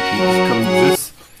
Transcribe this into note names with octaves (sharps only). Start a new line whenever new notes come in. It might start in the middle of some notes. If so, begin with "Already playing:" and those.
Already playing: C#4 F#4 A#4 F#5
F#3
F#3 G#4 C#5 F#5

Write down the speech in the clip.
Puis, comme juste